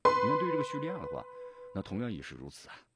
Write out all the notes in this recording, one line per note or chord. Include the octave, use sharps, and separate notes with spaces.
B4 C6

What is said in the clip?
你看对于这个叙利亚的话，那同样也是如此啊。